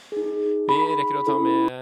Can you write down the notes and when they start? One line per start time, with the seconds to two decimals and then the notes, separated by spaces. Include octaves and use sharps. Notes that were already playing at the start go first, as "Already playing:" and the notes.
0.12 D#4 G#4
0.69 B5
1.27 C#4 E4 A4